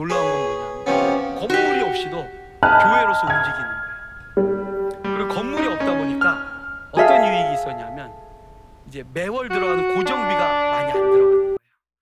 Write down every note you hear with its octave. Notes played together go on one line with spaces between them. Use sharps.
G#4 B4 C#5
C3 F3 B3 C#4
F#4 G4
D#5 G#5 A5 B5 F6 F#6
F6 G#6
G3
G3
D#4
C#4
F6
G#4 A4 E5 F5
F#4
D4
G4